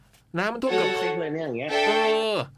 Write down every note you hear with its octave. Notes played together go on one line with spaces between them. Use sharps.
F#4 A4 C#5 F#5
D4 A4 E5 G5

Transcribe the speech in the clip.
น้ำมันท่วมพี่กับต้องเซฟเลยเนี่ยอย่างเงี้ย เออ